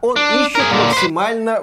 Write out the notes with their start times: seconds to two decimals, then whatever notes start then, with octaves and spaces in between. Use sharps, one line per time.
0.16 D4
0.55 G#4 A#4
0.71 A#2 D3
0.93 B4 C5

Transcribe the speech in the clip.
он ищет максимально